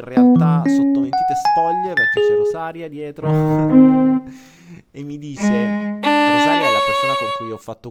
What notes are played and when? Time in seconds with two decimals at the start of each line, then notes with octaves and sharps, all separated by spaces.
0.17 B3
0.36 E3
0.66 C#4
1.13 F#5
1.45 G#5
1.97 A6
2.17 G#4
3.23 D#3
3.70 C4
5.38 G#3
6.03 D4
6.62 C#5